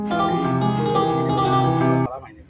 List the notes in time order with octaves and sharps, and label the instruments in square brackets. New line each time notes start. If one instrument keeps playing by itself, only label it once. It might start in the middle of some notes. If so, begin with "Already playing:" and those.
Already playing: [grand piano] G#3
[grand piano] E3 [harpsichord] F4
[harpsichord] G4
[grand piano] F3
C3
[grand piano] G#3 [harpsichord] G#4
[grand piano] D#3
[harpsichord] G#4
[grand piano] E3 [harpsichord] G4
[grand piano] C3
[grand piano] D#3 [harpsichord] G#4
[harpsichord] G4
[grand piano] C3 [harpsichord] F#4
[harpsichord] G4
[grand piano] E3
C3